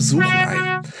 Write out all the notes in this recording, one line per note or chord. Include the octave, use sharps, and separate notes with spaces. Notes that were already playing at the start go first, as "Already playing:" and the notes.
Already playing: C3 D#3 A3
F#4
F#4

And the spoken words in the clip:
Suchen ein.